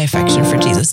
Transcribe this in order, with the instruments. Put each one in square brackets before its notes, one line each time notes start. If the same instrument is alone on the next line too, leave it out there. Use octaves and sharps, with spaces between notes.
[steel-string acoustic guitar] F3
D4
F3
F3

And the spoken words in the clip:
affection for Jesus.